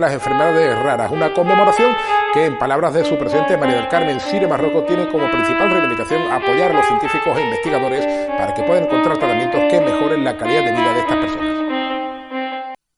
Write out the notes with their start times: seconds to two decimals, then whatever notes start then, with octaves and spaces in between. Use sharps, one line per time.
0.20 G#4
1.14 G4
1.45 G#4
1.76 A4
2.07 G#4
3.00 D4
3.31 C#4
3.62 C4
3.93 C4
4.24 D4
4.55 D4
4.86 D#4
5.17 E4
6.10 F4
6.41 G4
6.73 G#4
7.04 A4
7.35 A#4
7.66 G4
7.97 D4
8.27 C#4
8.59 D4
8.89 D#4
9.21 F4
9.53 D4
9.82 D#4
10.45 F4
10.77 E4
11.07 D#4
11.39 D#4
11.70 C4
12.31 C4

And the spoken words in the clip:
las Enfermedades Raras, una conmemoración que, en palabras de su presidente María del Carmen Sire Marroco, tiene como principal reivindicación apoyar a los científicos e investigadores para que puedan encontrar tratamientos que mejoren la calidad de vida de estas personas.